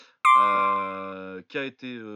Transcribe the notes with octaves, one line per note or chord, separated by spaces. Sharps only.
C6 D6